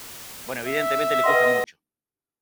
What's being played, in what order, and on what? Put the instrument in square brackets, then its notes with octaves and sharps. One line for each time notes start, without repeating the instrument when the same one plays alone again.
[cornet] E5
[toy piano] B4 F#5 C6 [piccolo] D#5